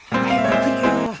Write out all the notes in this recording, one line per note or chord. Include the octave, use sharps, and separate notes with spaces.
A#2 G3 C4
F5
E5
C#5
A#2 G#3 C4 C5 E5
E3 G#3 C4